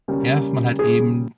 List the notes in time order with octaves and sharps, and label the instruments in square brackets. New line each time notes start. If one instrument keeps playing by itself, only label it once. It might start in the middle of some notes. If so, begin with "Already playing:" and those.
[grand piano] C#3 G3 A#3 C#4 G4
[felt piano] G#4